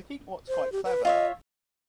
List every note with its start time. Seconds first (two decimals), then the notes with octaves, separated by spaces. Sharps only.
0.48 C5
0.72 G4
0.85 B4
1.05 F4 C#5 D#5 E5